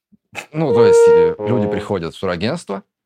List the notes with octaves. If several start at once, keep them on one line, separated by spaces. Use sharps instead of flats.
A#4
G#2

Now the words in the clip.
Ну, то есть э, люди приходят в турагентство